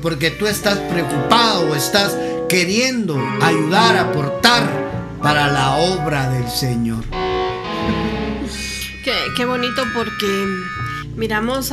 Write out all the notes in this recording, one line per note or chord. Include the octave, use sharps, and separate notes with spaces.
D5
D3 G3 A5
F4 C#5 D#5 E5
B3 D4 F4 A4
E4 F#4 A#4 C#5
E3 B3 C#4
C3 G#3 A#5 C#6 D7 D#7
A#2 F3 F4 F#4
C#5
A2 D3 G3 C#4
D3 G#3 B3 C5 F#5 D6 G#6
F#4 A#4 C5
E3 G#3 A3
C#3
G6 A#6 C#7 D#7 F#7
D#6 E6 F#6 B6
G#6 D7
G#6 A6 D7 F7
D#6 G#6 A6 B6 C#7 D7
A6